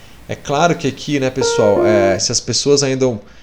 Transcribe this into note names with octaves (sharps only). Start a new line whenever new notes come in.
A#4
F4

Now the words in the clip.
É claro que aqui, né, pessoal, é, se as pessoas ainda